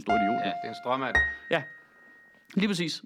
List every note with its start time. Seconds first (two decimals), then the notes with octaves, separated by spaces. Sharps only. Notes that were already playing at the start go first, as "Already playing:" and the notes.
0.09 F5
1.15 A#6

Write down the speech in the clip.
stor idiot. Ja, det er en strømmand. ja. Lige præcis.